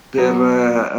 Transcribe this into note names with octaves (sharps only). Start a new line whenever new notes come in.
F#3 B3